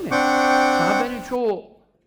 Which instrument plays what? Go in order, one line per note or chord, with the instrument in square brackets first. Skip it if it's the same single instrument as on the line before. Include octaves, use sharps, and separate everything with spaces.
[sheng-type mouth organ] C4 D4 F#5 G5 C#6 D6